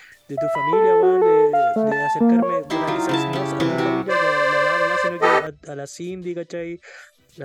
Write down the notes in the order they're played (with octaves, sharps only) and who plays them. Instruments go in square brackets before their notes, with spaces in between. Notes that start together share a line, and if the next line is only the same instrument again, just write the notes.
[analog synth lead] E5
B5
A4
F#4
A4
F5
A3
A5
A#3
C#5
[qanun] D#4 E4 G4 C5
F#3 F4
C#3 E4 A5
C#4 G4
C3 E3 B4
F#4 G4
[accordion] C5 D5
B3 G4 A4 D#5